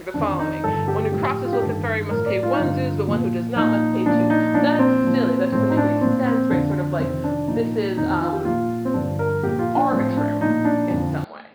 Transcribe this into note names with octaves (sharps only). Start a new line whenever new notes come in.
F2 D#3 D4
D#4
G2 D3 F3 A4
G4
A2 F3 G4
F4
G4
G2 D#3 A4
A2 F3 A#4
D5
F4
D#4
G2 D3 F3 F4
A#2 F3
A#2 F3 D#4
A#2 F3 D4
D#4
A#2 F3 D4
C4
A#2 F3
A2 F3 C4
D#4
D4
A#2 F3 C4
C4
F2 D3 F3 D4
F2 C3 D#3 C4
D4
A#2 F3 D#4
F2 D#3 D#4
D#4
F4
G4
A#2 F3 F4
C4
G2 D3 F3 D4
A#4
A#2 F3 G4
F4
D4
A2 F3 C4
D4
A#2 F3 D#4
D4
F2 D3 F3